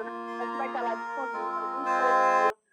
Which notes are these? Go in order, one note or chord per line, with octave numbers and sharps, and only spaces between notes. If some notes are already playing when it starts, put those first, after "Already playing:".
Already playing: A#3 F4
C6
A#5
A#5
G#4
A#4
G#3 C4 F4
C5